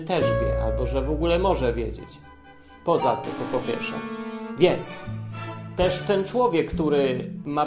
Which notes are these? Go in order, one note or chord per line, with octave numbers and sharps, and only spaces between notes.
A#1 C#5
G#4 G5 A#5
C4 C#4 D#4 D5
A3 A#3
A#3
A2 E3
D3
F3 G#3